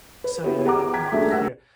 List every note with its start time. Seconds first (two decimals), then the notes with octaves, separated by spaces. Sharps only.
0.24 B4
0.43 B3 E4 F#4 G4 C#5
0.66 G#4 F#5 A#5 D6
0.93 G5 A#5 G#6 B6
1.12 G3 A3 D4 F#4 G#4 E5
1.31 A#4 F#5 E6 A#6